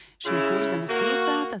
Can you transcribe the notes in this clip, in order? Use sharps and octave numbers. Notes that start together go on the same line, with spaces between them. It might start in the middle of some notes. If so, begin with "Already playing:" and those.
C#3 E4
A#3 F#4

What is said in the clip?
šī kurzemes pilsēta